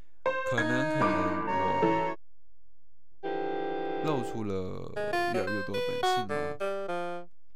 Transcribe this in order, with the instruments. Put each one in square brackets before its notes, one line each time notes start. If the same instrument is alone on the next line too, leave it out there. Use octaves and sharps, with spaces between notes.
[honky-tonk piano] C5
[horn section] D#4 [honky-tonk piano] G#6
[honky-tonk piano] G1 D6 [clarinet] E4
[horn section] F#2 C#5 [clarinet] A#5
[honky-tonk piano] E3 A4
[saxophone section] D3 E3 F3 G4
[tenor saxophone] G#3
F4
F#3
C5
B4
F#4
D3
G3
F3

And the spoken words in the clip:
可能可能我露出了越来越多的本性吗？